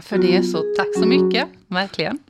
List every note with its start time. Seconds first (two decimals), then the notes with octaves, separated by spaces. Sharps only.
0.12 F#3 B3 F4 F#4
0.54 G#4
0.95 F#3 C#4 F#4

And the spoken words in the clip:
för det, så tack så mycket, verkligen.